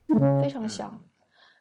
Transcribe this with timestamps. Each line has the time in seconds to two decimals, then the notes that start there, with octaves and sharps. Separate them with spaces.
0.09 D#4
0.14 A3
0.20 C#3